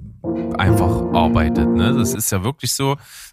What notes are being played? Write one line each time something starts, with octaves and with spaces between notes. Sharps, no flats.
F2 E3 A#3 F4
F2 E3 A#3 F4
A#2 F3 A#3
A#2 F3 A#3
C3